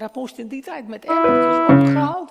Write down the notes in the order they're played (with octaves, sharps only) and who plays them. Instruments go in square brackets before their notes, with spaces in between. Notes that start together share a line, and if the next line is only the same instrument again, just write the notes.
[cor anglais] E4
[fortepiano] B3 B4
C#3